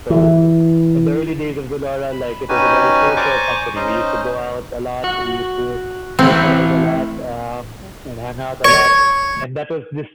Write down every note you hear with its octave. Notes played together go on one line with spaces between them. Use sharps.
E3
B5
C#4 D#4 F#4 G4 B4 G#5
C5 D5 G#5 A#5 C#6 D6
C#4 D#4 C5 D#5
F#4
E3 A3 C4 E4
C#5